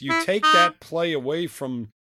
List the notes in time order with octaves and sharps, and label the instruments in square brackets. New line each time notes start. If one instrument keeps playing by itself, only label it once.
[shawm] E4
D#4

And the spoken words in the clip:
You take that play away from